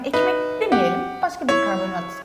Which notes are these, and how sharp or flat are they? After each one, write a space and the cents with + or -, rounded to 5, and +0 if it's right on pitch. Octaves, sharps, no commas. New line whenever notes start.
D#4 -20 B4 +0 E5 +0
G4 +0 F#5 +0
E4 +0 C#5 +0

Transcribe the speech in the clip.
ekmek demeyelim başka bir karbonhidrat